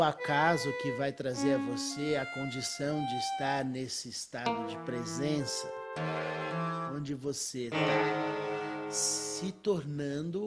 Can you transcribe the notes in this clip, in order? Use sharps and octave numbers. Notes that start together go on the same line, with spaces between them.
B4
C#4
F5
G5
E3 A#3
G4 A4 C5
D#2
E3
G#2 D3 D#3